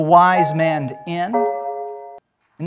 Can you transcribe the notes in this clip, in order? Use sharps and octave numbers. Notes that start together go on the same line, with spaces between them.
C5 D#5 G#5
G#4 C#5 F5 A#5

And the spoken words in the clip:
wise man end? In